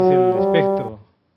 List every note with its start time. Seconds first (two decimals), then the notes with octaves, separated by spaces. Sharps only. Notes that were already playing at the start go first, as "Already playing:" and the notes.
Already playing: F#3
0.34 G3